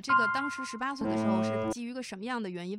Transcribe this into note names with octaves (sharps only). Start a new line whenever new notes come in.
C6 F6
A2 A3